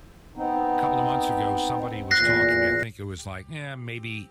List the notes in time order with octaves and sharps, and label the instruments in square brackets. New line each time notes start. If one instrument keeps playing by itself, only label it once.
[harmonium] B3 C4 D#4
[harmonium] E2 A#2 [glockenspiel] F#6 A#6 C7